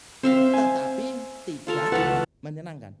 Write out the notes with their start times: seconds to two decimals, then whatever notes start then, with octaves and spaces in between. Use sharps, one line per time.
0.23 C4 C5 E5 F5
0.54 G#5
1.67 F4 A4 A#4
1.92 C#2 E3 A3 B4 F#5 A5